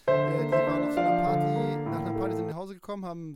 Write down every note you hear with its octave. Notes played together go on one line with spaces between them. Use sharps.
D3 C5 E5
A#3
C5 E5
D4
F3 D5 F5
D3
A#3
A2
A3